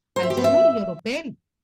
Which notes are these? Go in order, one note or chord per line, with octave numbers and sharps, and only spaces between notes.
C5
E5
G4
B3
E5